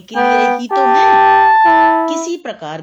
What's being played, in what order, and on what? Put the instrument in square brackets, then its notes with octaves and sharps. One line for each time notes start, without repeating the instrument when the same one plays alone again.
[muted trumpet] B3 [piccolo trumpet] G5
[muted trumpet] G4 [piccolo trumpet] A5
[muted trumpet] E4